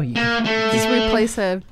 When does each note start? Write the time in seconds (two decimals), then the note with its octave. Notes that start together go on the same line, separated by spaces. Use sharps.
0.16 A#3
0.46 A3